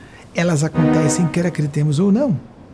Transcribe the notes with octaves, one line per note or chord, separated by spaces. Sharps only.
D#2 D#3 B3 D#4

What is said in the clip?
Elas acontecem quer acreditemos ou não.